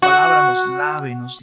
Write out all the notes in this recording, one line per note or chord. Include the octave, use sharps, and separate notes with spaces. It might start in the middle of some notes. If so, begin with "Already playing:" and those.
F#4